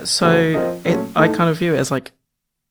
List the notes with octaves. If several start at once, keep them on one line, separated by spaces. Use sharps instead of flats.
F2 C#3 A3 C4 F#4
F3 C4 F4 A#4 D#5
A#2 F#3 A3 C#4
A2 A3 D#4 A4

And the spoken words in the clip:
So it, I kind of view it as like